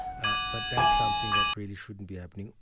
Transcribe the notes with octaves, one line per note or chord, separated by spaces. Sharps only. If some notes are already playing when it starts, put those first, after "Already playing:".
Already playing: F#5
D6 G#6 D#7 F#7
G#5 D6 G#6 D#7 F#7
D6 G#6 D#7 F#7